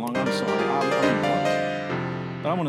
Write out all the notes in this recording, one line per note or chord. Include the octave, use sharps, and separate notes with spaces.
G2 D#3 G3 C5 D#5
A#4 D5
G4 A#4
F4 G#4
G#4 C5
A#4 D5
F2 D3 G3 C5 D#5
D5 F5
C5 D#5
F2 C3 F3